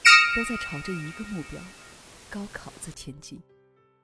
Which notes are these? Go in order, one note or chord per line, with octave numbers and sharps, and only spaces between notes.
D#6 F6 A#6 C#7 D7 E7